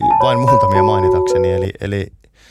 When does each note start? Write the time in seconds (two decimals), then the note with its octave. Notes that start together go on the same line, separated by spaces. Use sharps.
0.01 G#5
0.11 A5
0.20 C#5 B5
0.48 C#5 B5
0.75 F#4 A5
1.03 F#4
1.30 B4